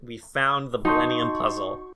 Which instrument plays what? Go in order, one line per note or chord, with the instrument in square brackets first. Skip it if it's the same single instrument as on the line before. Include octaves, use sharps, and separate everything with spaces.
[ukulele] D#4 [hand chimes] F#4 [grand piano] A5 C6 G6 [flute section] C#6